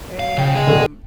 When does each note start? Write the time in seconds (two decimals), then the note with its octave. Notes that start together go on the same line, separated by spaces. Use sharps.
0.19 F5
0.38 C#3 G5
0.55 G#4 D#5
0.67 D1 D3